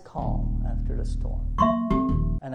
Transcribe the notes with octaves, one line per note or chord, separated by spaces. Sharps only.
D#1 C#2
F#3 A#3 E5 C6 C#6
D3 C4 G4
D#1 F3